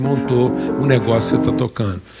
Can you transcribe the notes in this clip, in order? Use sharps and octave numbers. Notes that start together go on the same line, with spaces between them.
C#3 A#3 C#4
C#2
F#3 C4 D#4
A3
C3
F2
D#3 C4 D#4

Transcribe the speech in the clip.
montou, o negócio que você está tocando.